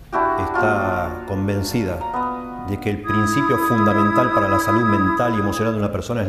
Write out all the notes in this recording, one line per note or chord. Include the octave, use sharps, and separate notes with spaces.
D4 E4 F#4 G4
A#3 D4 F4 F#4
A#5
B3 D#5
E4 D#6 G#6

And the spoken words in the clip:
está convencida de que el principio fundamental para la salud mental y emocional de una persona es